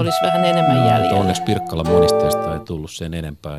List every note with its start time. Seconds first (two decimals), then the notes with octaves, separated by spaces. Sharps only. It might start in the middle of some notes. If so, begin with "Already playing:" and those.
0.08 E5 F#5
1.33 F3
1.85 A2 F3 C#4 G4 D5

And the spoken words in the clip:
olisi vähän enemmän no, jäljellä. Onneksi Pirkkalan monisteesta ei tullut sen enempää.